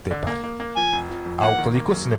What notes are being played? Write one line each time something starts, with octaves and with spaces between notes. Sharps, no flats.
D3
A#3
A#3
A#3
F3 G#5
F1
F3
F2
A#3 F#5
D#3
A#3
F#2